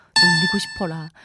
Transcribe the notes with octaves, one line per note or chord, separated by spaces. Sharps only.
A5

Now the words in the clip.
놀리고 싶어라.